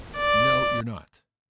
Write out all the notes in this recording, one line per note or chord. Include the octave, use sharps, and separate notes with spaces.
D5